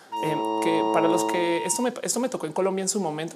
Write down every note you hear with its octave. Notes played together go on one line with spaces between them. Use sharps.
A2 A#5